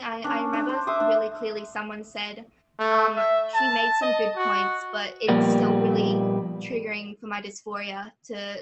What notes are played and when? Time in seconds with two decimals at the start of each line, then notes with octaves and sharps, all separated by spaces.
0.24 C#4 D4
0.53 D4
0.69 C5
0.87 E5 C6 D6 D#6
1.00 D4
2.79 A3
3.16 E5
3.54 A5
4.02 D#5
4.37 F#4
5.29 A#2 F3 G3 A#3 B3